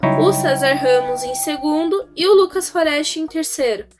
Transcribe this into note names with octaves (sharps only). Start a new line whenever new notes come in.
C#3 F#3 G3 D#4 E4 C#5 G5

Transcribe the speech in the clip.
o César Ramos em segundo e o Lucas Forest em terceiro.